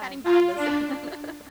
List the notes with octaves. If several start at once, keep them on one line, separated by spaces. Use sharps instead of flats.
F4
D4